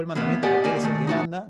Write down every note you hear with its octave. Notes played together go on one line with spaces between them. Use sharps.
E3 A#3 B3
G4 D5 D#5 F#5 G#5 A5
D2 A#3 D5 G#5
D#3 A3
D#4 F#4 A5